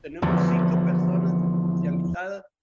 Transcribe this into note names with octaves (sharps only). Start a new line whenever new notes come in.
E2 D3 F3